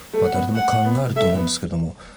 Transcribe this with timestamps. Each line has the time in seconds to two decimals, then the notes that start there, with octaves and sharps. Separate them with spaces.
0.13 A3
0.24 F#5
0.34 B3
0.55 F#5
0.85 B3
1.16 A3 E5
1.37 B3